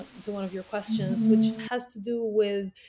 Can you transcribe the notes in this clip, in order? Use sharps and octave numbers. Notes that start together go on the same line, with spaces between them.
A3
D3
A#3
A3